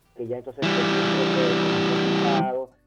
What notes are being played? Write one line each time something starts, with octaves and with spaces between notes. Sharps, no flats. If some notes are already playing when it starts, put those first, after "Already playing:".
E3 G3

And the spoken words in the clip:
Que ya entonces es un proceso más complicado,